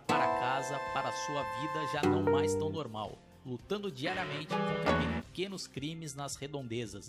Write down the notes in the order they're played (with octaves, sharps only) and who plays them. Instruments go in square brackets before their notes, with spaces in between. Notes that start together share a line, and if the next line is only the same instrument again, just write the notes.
[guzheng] B3 E4 [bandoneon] C5 A5 C6
[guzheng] G2 [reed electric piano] F#4
[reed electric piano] A#4
[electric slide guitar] D4 F#4 C#5
[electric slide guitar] E3 B4 [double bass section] G3 [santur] G#4 D5
[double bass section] E2 E3 A3 [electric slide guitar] F#3 A#3 [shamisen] D4 B4 C#5